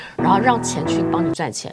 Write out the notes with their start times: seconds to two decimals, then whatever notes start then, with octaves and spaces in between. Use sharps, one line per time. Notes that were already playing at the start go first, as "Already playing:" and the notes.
0.18 E1 E2 B2 F#4
0.85 A1 A2 E3 E4
0.96 F#4
1.07 E4
1.18 E4